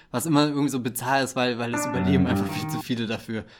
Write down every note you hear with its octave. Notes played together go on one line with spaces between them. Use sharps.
D4
F#2
G2
D#3